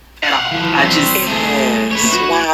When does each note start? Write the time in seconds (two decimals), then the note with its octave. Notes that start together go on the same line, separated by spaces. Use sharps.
0.23 F5 F#5
0.51 E3 F3
0.78 G3 C4
1.27 A3 G#4
1.91 B4 C#5
2.12 F#4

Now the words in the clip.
at all. I just Yes. Wow.